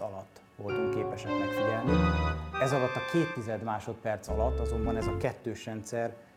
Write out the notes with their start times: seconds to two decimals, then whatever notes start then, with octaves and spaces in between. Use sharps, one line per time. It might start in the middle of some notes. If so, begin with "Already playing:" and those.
0.69 A1 C#3 F#4 F6 D7
1.26 D4 C5
1.56 C#4 F#4 G5
1.86 D#2 F3 D#4 B4 D#6
2.53 G4 D#6
2.70 C5 A5 D6
4.29 C#2 A4
4.84 C4
5.02 F#1 C#3 F4